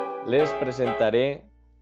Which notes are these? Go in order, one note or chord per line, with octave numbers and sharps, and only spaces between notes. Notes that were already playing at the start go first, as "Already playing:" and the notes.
Already playing: C#4 G4 B4 G5
G#4 C#5 E5 G5
G#4 C#5 E5 G5